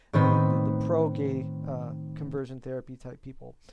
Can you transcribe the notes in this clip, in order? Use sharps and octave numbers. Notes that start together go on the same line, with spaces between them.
A2 D#3 B3 C4